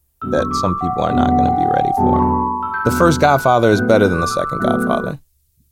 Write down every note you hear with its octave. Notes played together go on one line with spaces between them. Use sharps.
E1 E2 D3 F#3 E6
C#6
D6
F#5
E1 E2 D3 F#3 F#5
F#5
G5
F#5
G5
E1 E2 D3 F#3 A5
C#6
B5
E6
G6
E1 E2 D3 F#3 F#6
F#6
F#6
A2 F#3 B3 G6
F#6
D6
E6
A2 F#3 B3 F#6
F#6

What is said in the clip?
that some people are not gonna be ready for. The first Godfather is better than the second Godfather.